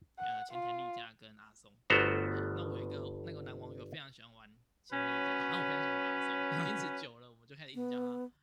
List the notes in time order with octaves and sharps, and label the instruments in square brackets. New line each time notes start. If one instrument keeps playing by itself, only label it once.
[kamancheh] F#5
F4
[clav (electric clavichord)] G1 A3 B3 F#4 C5 A#5
[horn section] F#3 C#4 B4
[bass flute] B3